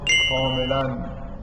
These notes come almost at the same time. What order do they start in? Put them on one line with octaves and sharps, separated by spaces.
F7 C7 F#7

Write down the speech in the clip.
کاملا